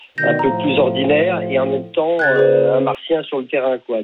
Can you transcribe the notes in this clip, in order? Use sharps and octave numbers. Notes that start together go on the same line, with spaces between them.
B2 D3 D#3 G6 A#6
A2 F3 A#5
C#3 F#6 G#6 A6
G#4 B4 C5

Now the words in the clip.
un peu plus ordinaire et en même temps un martien sur le terrain quoi.